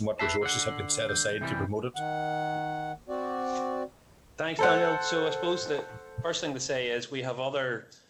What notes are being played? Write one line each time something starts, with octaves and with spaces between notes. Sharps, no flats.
B4 E5 A5 C7
D3 F#5
G6
C3 E3 G3
D#3 F#5
C4 F#4 D5
A4 C5 F#5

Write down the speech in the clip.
and what resources have been set aside to promote it? Thanks, Daniel. So I suppose the first thing to say is we have other